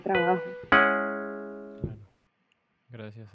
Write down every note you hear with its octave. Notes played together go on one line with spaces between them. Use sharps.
B4
G#3 C#4 E4 G#4 F#5